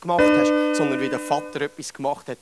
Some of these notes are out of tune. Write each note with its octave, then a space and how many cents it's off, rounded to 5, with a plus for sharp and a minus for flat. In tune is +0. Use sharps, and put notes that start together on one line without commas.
D4 +40 B4 +30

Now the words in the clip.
gemacht hast, sondern weil der Vater etwas gemacht hat